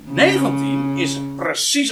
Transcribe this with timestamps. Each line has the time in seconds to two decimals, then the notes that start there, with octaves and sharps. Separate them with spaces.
0.11 C#3